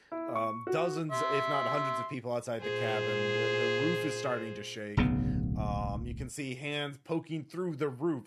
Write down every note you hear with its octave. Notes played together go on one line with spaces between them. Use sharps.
E4
C#6
F#4
E5 C6
A#2 G#4 C5
D1 B1 C#3 B3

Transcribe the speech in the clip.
um, dozens, if not hundreds, of people outside the cabin. The the roof is starting to shake. Um, you can see hands poking through the roof.